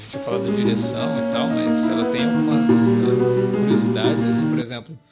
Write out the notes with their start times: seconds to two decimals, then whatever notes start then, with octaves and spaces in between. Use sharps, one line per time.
0.13 C#4
0.31 G3
0.48 G#3
0.65 A#2
0.82 C#4
0.99 A#3
1.16 C#4
1.33 A#3
1.50 D#4
1.66 A#3
1.83 E4
2.01 B3
2.18 A#3
2.34 D#3
2.51 A#3
2.69 A#2
2.86 G3
3.03 B2
3.20 B3
3.36 G3
3.54 G#3
3.70 A#2
3.87 G3
4.04 A#2
4.21 A#3
4.38 D#3